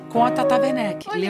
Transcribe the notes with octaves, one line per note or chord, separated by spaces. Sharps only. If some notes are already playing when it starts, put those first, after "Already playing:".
Already playing: D#3 F#3 C4 D#4 F#4
D#3 F#3 C4 D#4 F#4 D#5
C#5
D#5